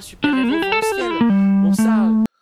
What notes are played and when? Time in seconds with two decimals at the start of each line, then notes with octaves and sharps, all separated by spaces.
0.24 D4
0.33 C4
0.43 A#3
0.53 E4
0.62 G4
0.72 A4
0.82 A4
0.92 G4
1.01 F4
1.11 E4
1.21 A#3
1.30 G3
1.79 A3